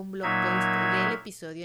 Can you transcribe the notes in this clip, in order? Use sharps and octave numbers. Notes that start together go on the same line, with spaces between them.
A#2 F#3 A#3 D#4 E5 G#6